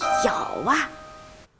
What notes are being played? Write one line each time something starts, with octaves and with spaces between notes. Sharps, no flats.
D#5 G5 E6